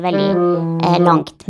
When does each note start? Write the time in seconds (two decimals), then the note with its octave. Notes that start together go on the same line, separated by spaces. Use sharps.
0.11 G3
0.33 F3
0.55 E3
0.98 F3
1.06 E3